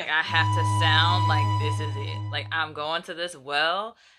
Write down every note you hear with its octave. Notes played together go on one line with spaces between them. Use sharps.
G#2 B5